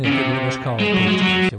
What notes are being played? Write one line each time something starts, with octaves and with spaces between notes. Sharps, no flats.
C#3
C3
G#3
F#3
G#3
F#3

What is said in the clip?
ne, to je bila baš kao politička emisija,